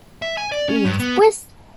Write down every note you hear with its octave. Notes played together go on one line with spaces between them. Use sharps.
E5
G#5
D5
C#4
G2
B3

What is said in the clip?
Y después